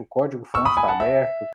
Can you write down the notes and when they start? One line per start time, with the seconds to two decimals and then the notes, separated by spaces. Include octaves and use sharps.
0.54 C#6 E6
0.65 B5 D#6
0.77 G#5 B5
0.88 F#5 A5
1.00 E5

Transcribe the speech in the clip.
o código-fonte está aberto,